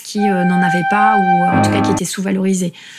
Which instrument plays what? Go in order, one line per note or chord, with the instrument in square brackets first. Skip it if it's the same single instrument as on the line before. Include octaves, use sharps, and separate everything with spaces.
[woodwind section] G5
[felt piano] G#1 F2 [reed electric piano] G#2 D#4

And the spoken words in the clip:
qui euh, n'en avaient pas ou en tout cas qui étaient sous-valorisées.